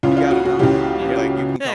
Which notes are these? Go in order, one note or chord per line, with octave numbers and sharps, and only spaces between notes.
C#2 C#3 E3 F4
F4
F#4
F#4
C#2 C#3 E3 G4